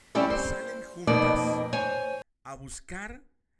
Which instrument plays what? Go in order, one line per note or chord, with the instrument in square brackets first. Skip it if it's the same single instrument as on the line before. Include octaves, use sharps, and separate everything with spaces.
[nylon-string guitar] G3 C4 C#4 E4 G4 A4
C5
F2 B2 A#3 D#4 B4 D5
C5 C#5 G#5